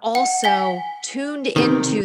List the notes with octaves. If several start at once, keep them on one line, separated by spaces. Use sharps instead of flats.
F#5
G#5 B6 G7
C3 D#3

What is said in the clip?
also tuned into